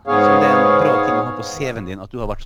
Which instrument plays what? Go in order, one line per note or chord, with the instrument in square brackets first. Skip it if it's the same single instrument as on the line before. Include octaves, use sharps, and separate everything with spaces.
[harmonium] G#2 B3 G#4 C#5 F5